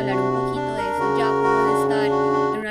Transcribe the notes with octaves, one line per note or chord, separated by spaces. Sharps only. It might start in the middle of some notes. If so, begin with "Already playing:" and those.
Already playing: C3 D4
F#4
D4
D4
A#4
C#3 F#4
A#4
F#4
D4
D4
F#4
D4